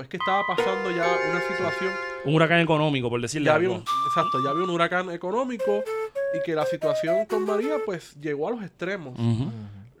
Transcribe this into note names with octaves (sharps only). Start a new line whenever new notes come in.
B5 C6 D#6
F4 A#4 B4 F#5
F#4 G4 C5 G#5 C#7
D6
C5
A4
C#5
C5
D#5
E5
F#4
G4
A4